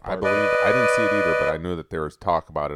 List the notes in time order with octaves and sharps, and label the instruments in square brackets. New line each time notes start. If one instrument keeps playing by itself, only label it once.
[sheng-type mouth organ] B4 D5 D#5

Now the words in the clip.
I Part. believe I didn't see it either, but I knew that there was talk about it